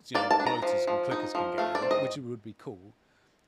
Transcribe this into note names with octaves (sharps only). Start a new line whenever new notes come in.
A#3 D5
A5
D4
A#5
F3
F3
D#4
F3
A3 F5
D5
C4
D#5